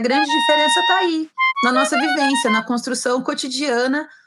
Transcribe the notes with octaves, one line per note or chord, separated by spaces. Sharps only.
G#5
A#5
C6
C#6
D#5
F5
G#5
F#5
G#5
A#5
C6